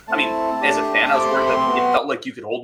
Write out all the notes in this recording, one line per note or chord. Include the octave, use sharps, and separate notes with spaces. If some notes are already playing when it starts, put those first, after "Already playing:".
A3 C4 E4 A5
A3 D4 G4
A3 C4 G4 D6
C6
B5
C6
B3 F#4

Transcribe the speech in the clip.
I mean, as a fan, I was worried, but it felt like you could hold